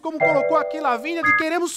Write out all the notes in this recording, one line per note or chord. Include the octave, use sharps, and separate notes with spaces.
B4 D5 E5 G5 C7
D#6 G#6 C7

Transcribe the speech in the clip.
como colocou aqui Lavínia, de queremos